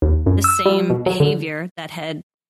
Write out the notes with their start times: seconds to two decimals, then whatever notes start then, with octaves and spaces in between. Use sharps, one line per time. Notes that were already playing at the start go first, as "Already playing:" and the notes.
0.02 D#2
0.26 F#2
0.44 E6
0.65 G3
0.90 B2
1.06 F#3
1.20 D3